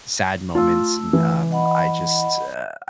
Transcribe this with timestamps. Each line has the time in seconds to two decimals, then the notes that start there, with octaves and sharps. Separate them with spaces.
0.55 A3 F4 E6
1.13 E3
1.51 D#5 F#5 B5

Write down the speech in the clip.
sad moments and um i just uh,